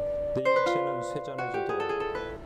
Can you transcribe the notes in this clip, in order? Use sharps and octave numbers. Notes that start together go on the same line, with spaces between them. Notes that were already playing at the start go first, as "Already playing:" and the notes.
Already playing: D5
C5
B4
F4
F#4
G4
G#4
A4
G#4
A4
B4